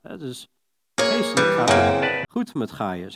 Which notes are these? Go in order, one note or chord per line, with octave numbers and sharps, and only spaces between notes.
A#3 G#4 C#5
E3 G3
F#2 C#3 A#3 C4
B4 D5 A5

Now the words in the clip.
Hè? Dus geestelijk gaat het goed met Gaius.